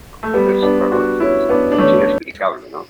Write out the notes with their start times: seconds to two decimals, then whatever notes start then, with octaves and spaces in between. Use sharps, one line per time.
0.23 A3
0.33 G3 B3
0.62 B3 D4
0.91 D4 F#4
1.20 C#4 E4
1.49 B3 D4
1.72 D4
1.78 A3 C#4